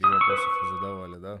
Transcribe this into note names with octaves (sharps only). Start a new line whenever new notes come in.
D#6
E6
C#6
B4
C#6